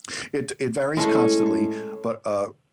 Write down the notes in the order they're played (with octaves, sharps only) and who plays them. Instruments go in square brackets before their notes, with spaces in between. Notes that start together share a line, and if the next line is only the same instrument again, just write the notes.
[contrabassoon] A2 [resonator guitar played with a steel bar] G#3 C#4 A4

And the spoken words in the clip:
It, it varies constantly, but uh,